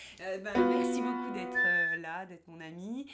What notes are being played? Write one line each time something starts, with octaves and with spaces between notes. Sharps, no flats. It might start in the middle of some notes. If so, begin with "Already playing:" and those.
B3 F4 F#4
A6